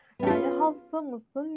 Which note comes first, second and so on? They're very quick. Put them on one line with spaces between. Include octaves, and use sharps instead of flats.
B3 C#4 G4 F4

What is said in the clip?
yani hasta mısın?